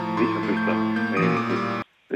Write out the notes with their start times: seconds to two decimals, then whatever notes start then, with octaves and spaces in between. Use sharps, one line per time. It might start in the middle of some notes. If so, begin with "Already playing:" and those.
Already playing: A2 F3 A3 A5 A#5
0.17 A2 C6
0.43 A3
0.57 G6
0.70 A2
0.96 A#3 G6
1.17 D#6
1.22 A#2
1.37 D6
1.50 G3
1.56 D6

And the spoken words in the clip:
oui c'est un peu ça. Et, mm.